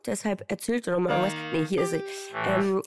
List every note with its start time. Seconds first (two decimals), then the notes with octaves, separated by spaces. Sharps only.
1.08 D#3 A#3
1.78 G4
2.32 A2 E3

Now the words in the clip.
Deshalb erzählt doch mal irgendwas. Nee, hier ist sie. Ähm,